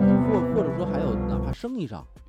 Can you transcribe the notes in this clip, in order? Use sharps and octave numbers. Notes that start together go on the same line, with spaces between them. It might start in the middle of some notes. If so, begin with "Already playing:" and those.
Already playing: E2 C3 G3 B3
E3
C2 B2 E3
D3 F3